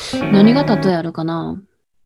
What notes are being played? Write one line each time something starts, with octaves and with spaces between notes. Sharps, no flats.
C4
D#3 F#3 A3 C#4
C4 D#4
C#4 E4
C#4
C#4